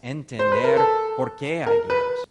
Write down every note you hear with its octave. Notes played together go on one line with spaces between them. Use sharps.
C5
B4
A#4
A4
A#4
B4